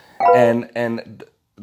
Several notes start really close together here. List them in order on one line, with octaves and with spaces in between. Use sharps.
G5 F5 B5 B4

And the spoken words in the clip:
En, en